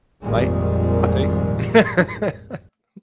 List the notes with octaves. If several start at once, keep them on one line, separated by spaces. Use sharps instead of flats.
G#1 F2 A#2 D#3 G3 G#3